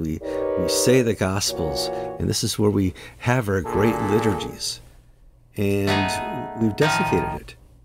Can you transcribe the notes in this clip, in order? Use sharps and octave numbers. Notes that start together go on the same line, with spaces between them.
D#4 G4 A#4 B4 C#5 D5
A#2 E3 F#4 C#5
A#2 D3 G#4 A4
A3 B3 D#4 G#4
A2 D#3 F3 D#4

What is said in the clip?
we, we say the Gospels. And this is where we have our great liturgies. And we've desiccated it.